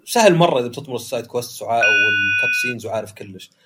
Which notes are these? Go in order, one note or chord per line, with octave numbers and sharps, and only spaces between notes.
F#6 D#7 F7